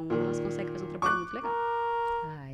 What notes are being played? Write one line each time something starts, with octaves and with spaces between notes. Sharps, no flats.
A#2 D#3
C#6 D6 F#6
A#4